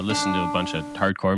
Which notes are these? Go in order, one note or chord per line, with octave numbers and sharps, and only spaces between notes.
D4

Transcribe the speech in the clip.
listened to a bunch of hardcore